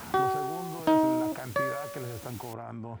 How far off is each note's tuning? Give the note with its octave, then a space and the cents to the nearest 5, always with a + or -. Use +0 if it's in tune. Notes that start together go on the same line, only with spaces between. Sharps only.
F#4 +45
D#4 +20
C#5 +45